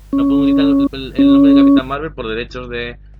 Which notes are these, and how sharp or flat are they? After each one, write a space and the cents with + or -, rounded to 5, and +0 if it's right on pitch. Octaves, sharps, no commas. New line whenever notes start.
C#4 +5
C#4 +10